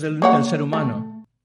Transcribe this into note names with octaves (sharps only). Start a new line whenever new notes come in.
A#3 C#5 F#5
A3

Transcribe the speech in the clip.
del, ser humano,